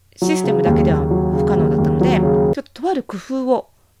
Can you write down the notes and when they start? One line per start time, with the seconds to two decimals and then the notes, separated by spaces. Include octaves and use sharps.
0.22 F#3
0.44 C#3
0.66 D#2
0.88 D#2
1.11 F#3
1.33 C#3
1.55 D#2
1.78 D#2
2.01 F#3
2.22 C#3